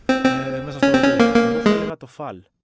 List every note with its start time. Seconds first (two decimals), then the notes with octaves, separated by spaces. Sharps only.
0.09 C4
0.25 C4
0.83 C#4
0.94 C4
1.04 C#4
1.20 A#3
1.35 A#3
1.66 G#3